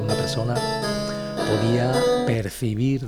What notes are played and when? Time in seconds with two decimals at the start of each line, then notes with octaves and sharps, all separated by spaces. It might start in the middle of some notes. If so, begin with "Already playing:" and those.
Already playing: C#3 E3
0.09 A3 A4
0.56 A3 A4
0.82 G#3 G#4
1.37 D2 C#3 E3
1.93 B3 B4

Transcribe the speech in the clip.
una persona podía percibir